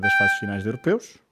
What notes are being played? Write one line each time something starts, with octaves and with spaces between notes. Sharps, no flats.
G5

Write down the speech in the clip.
das fases finais de europeus?